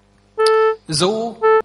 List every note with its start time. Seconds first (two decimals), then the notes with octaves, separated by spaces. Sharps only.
0.39 A4
1.43 A4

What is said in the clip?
So